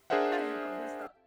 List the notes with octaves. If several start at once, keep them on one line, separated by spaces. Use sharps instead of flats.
D4 G#4 A#4 C5 E5 F#5